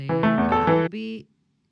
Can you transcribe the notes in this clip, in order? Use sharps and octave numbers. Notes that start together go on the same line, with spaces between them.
E3
A3
E2
A4
E3